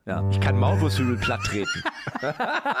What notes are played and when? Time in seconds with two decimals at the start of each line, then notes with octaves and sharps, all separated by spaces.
0.11 G2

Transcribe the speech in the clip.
Ja. Ich kann Maulwursthügel platt treten.